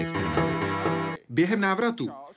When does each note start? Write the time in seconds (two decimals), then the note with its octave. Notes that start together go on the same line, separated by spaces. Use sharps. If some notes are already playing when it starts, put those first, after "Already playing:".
Already playing: E3
0.14 G2
0.37 E3
0.61 G2
0.85 E3